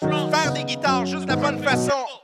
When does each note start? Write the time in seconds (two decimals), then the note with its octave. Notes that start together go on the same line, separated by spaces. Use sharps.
0.02 D#3 F#3 D#4
0.45 C#3 B3 D#4
0.86 F#2 F#3 C#4
1.28 G#2 D#3 B3 D#4
1.70 B2 F#3 B3 D#4